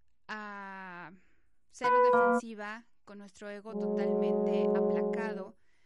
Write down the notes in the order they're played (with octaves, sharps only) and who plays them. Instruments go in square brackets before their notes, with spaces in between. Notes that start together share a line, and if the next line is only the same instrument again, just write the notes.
[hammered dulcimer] B4
A#3
[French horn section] F#3 G#3